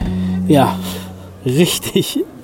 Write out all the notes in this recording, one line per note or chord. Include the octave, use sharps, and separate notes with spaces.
F#2 F#3